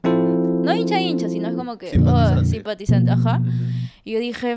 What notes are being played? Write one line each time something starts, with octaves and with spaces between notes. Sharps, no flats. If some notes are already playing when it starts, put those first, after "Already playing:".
F3 C4 E4 F4 A4 C5
F2 A#2 D3
B2 F3 A#3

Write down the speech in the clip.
No hincha hincha, sino es como que simpatizante. simpatizante. Ajá. Y yo dije...